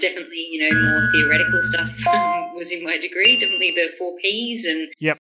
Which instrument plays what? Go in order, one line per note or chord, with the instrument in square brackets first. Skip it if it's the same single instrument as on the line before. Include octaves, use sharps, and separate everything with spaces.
[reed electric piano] C2 A#2 A3 [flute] F#6 [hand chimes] G#6
[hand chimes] F5 [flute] C6
[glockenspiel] F7